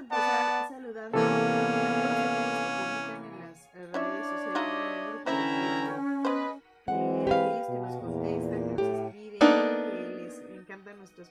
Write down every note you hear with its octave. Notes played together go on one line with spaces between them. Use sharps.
B3 D5 F#5 A5
C3 E3 A#3 B3 C#4 A4 F5
C#4 D4 E4 C#5 D5 E5
D#4 F4 F#4 D#5 E5
D3 E3 C#4 E4 C5 E5 G5 A#5
B3 B4 C5 D#5
E3 G#3 C4 F#5
G4 B4 F5
B2
E2 A#2
A2 G4
A#3 B3 D4 D#4 A4